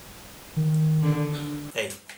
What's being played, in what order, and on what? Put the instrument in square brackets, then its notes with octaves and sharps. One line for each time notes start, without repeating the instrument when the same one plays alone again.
[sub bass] D#3
[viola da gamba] D3